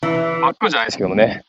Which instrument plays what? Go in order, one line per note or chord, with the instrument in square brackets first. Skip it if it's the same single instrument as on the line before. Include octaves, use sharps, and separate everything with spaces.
[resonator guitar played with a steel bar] E3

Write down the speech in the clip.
真っ黒じゃないですけどもね。